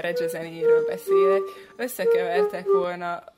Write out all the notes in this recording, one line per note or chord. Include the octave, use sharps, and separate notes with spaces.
B4
A#4
G4
A#4
G#4
G4